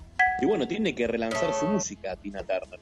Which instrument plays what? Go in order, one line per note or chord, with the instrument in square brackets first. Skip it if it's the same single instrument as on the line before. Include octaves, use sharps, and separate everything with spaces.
[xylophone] F#5 G#6 B6
[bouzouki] C#3 A3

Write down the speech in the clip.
Y bueno, tiene que relanzar su música Tina Turner.